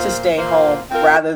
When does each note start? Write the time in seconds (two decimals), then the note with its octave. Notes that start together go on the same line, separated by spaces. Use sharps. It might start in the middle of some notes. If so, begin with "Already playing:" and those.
Already playing: A#2 A#3 F4 C5
0.37 A#2 A#3 F4 C5
0.89 C4 F4 A#4